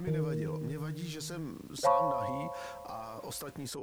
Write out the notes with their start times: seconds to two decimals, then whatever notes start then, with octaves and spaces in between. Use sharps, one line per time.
0.07 D#3
1.83 C5 C#5 F5 A5 B5 C#6